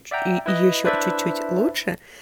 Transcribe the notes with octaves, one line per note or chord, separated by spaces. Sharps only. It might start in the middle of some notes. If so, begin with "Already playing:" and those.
D5 E5 F#5 G5 A#5
E4 B4 D#5
D4 E4 B4 C5 D5 E5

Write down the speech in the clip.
и еще, чуть-чуть лучше,